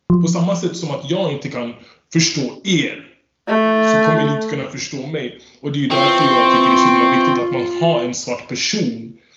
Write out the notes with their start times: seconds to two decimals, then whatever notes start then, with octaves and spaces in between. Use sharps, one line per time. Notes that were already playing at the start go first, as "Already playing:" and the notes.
0.10 F3
3.48 A3
5.91 E3 C4 F4 G5 C#6